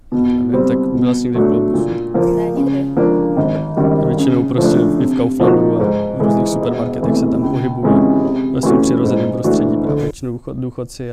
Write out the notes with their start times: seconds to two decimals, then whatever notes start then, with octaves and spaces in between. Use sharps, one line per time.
0.12 B2
0.53 G3 C4
0.94 B2
1.34 F#3 A3 D4
1.74 A#2
2.14 F3 A#3
2.56 C#3
2.97 F3 A#3 D4
3.37 G#1
3.77 F#2 D#3 G3 A#3
4.18 C#3
4.58 F3 A3 D4
4.99 C3
5.40 F3 A#3 D#4 F#4
5.80 G#2
6.20 E3 G#3
6.61 E1
7.01 E2 C3 E3 A3
7.42 C#2
7.83 C3 E3 G#3 C#4
8.23 C3
8.63 E3 A3 C#4 F#4
9.04 G#2
9.44 E3 A3 D4 F#4
9.85 D3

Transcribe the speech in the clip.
No nevím, tak byla jsi někdy v Globusu? Ne, nikdy. Většinou prostě i v Kauflandu a v různých supermarketech se tam pohybují ve svém přirozeném prostředí právě většinou důchod, důchodci.